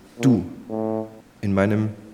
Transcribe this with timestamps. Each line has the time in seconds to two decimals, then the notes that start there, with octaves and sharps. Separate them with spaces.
0.19 A#2
0.69 A2